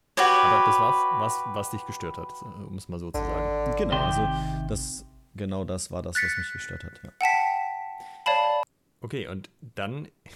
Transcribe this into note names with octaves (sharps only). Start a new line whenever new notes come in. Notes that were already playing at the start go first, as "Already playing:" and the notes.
F#4 G4 B4 C#5
G#1 D3
C3 D#3 G4 C6
F#6 A6 B6 C#7
F#5 G5 A5 B6
C#5 D5 F5 A5 B5